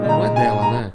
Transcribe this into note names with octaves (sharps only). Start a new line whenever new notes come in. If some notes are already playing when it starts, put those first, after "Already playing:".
Already playing: A#2 G#3 D#4
A#5
G#5
A#5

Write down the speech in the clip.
É. Não é dela, né?